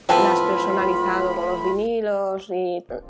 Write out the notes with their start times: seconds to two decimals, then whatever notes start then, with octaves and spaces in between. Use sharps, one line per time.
0.09 A2 F3 F#3 B3 C4 F4 A4 B5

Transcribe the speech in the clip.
la has personalizado con los vinilos y,